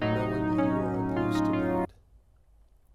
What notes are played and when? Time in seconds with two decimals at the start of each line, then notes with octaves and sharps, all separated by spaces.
0.01 A2 F#3 D#4
0.58 C#4
1.16 F4
1.35 D#4
1.53 F4